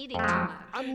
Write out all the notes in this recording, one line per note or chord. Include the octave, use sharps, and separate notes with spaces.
F2 F3 F#3 G#3 A3